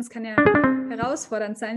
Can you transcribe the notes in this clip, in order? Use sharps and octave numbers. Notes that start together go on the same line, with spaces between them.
D4
G#4
D4
C4